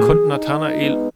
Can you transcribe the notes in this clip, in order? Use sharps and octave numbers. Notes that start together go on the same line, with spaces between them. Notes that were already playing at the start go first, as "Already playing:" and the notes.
Already playing: G#4
D#4
G#3 B3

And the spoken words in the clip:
konnten Nathanael